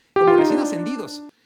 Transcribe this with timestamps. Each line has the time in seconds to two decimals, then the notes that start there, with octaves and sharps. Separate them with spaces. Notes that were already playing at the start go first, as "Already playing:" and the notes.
0.16 G4
0.27 F4
0.39 D#4
0.50 D4